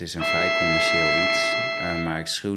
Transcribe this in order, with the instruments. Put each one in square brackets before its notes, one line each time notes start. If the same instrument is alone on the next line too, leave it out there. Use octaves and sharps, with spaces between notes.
[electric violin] E5 C7